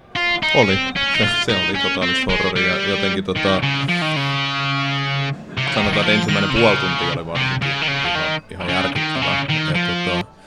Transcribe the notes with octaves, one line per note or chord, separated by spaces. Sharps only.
F4
D#4
C#4
C4
C#4
D#4
F4
D#4
C#4
C4
G#3
G3
D#3
C#3
F3
D#3
C#3
C3
C#3
D#3
D#3
F3
D#3
C3
C#3
C3
C#3
D#3
C#3
F3
D#3
C#3
D#3
C3
C#3
D#3
F3